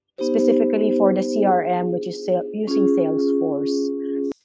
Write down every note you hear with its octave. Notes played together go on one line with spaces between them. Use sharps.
B3 D#4 G4 C5
D4 F4 G#4
C#4 F4 G#4